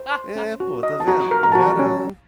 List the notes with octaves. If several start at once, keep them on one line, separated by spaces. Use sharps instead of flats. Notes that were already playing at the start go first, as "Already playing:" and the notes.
Already playing: C5
C6
C#4
F#4
D#5
A5
F#4 A#5
A#4
A#5
F#4 A5
A#5
C#4